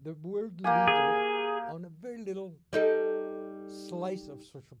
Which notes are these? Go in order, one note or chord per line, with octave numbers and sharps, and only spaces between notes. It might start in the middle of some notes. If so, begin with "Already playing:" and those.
A#3 G4 G#5
G#4
G3 D#4 A4